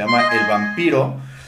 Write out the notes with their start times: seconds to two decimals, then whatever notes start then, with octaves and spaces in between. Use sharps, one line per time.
0.08 C6
0.18 D#5
0.29 G#5